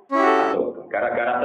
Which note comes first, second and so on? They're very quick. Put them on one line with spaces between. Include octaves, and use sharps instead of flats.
C#4 E4 G4 F#4 A4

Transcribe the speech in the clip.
atau gara-gara